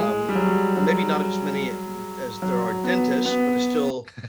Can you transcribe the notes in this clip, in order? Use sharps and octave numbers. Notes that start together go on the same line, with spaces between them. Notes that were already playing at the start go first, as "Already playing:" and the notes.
Already playing: G#3
G3
F#3
F#3
F#3
B3
B3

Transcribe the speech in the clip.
Um, maybe not as many as there are dentists, but it's still